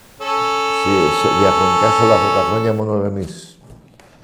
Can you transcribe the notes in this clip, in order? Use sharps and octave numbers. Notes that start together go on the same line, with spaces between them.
C#4 A4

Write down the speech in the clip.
Σε, σε, διαχρονικά σε όλα αυτά τα χρόνια μόνο εμείς.